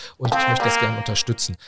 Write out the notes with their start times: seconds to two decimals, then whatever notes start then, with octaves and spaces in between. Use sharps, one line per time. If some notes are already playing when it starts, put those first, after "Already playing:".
0.25 G3
0.31 F3 C4
0.60 G3 A#3